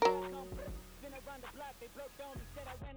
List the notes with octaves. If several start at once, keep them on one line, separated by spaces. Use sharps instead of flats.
F#3 A#4